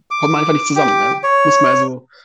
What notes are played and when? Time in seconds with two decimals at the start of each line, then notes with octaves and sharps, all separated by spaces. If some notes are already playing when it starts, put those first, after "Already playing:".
0.11 D6
0.76 G4 D6
1.23 C#5